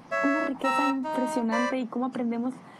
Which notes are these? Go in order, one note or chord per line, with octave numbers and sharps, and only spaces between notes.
C#5 E5
C4 A#5 E6
D#4
C5 D5 B5